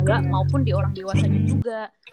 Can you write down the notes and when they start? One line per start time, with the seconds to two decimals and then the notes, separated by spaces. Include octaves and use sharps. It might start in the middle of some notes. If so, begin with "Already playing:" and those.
Already playing: F#2 C#3
0.08 C#4
1.13 G2 D3 A3
1.30 G3
1.35 A3